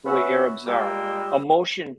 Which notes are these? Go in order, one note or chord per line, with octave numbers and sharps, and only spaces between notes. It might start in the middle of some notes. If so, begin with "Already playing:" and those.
B3 C#4 F#4 B4 E5
A#2 G3 G#3 A#3 G5 E6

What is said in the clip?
the way Arabs are. Emotion